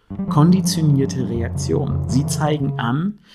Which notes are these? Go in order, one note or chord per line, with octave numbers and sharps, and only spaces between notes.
G2
G3
G2 F3
G2
G2 F3
G2
G2
G2
F2
C#3
C#3
F2
C#3 E3
C#3
C#3
C#3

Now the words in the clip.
konditionierte Reaktionen. Sie zeigen an,